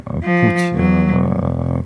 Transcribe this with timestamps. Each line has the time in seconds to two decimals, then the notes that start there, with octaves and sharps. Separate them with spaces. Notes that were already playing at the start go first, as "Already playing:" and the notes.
0.24 F3
0.75 F#3